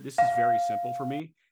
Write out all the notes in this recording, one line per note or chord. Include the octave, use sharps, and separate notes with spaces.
F5